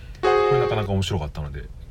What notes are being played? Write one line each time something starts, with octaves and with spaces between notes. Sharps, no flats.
F#4 G#4 C5 F#5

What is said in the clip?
これなかなか面白かったので